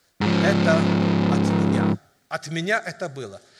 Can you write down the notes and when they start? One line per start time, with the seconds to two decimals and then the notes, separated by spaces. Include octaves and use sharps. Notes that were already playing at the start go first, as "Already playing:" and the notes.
0.21 G#2 F3